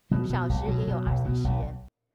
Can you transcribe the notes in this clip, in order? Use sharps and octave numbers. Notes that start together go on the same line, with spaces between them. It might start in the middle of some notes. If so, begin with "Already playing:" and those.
B2 F#3
B2
B1
B2 F#3
B2
B1
B2
B1